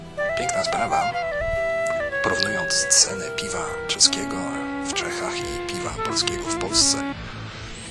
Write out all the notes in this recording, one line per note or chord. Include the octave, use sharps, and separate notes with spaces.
D5
E5
F5
E5
E5
G5
F5
G5
F5
F5
E5
D5
E5
D5
C#5
A#4
C#4
G4
F4
A4
E4
F4
E4
F4
E4
C#4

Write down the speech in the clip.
piękna sprawa. Porównując cenę piwa czeskiego w Czechach i piwa polskiego w Polsce,